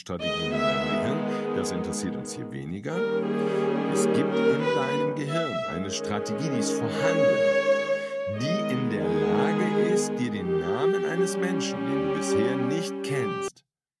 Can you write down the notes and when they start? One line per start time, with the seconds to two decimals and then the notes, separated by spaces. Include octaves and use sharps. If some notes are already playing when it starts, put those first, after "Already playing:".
0.22 D#3 G#3 B3 D#5
0.56 E5
2.93 D#3 G3 A#3 C#4 A#4
3.27 G#4
4.29 A#4
4.63 B4
5.30 E5
5.64 D#3 G#3 C#4
7.00 C#5
8.36 D#3 G#3 B3 D#5
9.04 G#4
10.39 G4
11.07 G3 C#4
11.75 G4
13.10 G4